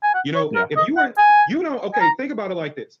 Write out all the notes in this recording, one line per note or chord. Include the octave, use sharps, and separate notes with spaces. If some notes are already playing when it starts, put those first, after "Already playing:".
G#5
F#5
C#5
A#4
D#5
F#5
G#5
G#5
A#5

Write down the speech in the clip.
You know, Yeah. if you were you don't okay, think about it like this.